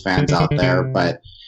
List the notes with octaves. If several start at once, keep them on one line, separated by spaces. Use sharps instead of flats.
D3
D3
D#3
D3
C3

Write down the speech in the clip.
fans out there, but